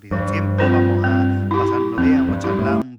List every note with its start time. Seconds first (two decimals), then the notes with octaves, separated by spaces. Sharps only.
0.11 G2 F3
0.58 C4 F4 C5
1.04 C4
1.51 E4 G4
1.98 F2 C4
2.29 G2
2.44 E4 G4
2.59 A2